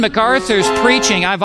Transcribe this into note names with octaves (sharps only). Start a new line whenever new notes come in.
F#3
C4 G#4 E5 F5 A5 C6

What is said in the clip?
MacArthur's preaching. I've